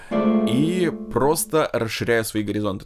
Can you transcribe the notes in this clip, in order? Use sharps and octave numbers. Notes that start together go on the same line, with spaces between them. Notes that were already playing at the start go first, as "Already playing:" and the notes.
G#3 A3 F4 C5 D5 E5